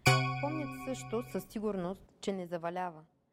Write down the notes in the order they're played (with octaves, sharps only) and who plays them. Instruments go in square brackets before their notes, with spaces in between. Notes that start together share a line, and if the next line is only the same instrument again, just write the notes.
[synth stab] C3 F#5 C#6 D7 D#7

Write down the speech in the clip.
Помнят също със сигурност, че не завалява.